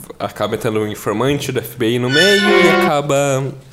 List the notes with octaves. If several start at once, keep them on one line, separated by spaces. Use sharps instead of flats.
F#6 A6
G3 F4 F#4 C5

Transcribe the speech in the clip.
acaba entrando um informante do FBI no meio e acaba